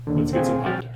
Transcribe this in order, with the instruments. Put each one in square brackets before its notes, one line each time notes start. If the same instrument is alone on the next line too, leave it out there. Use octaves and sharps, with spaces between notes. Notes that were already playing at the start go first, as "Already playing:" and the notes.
[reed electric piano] D#2 D3
C4 G#4 F5 G#5
F#3 F#5 G5 F6 A6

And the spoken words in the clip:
Let's get some pop tarts.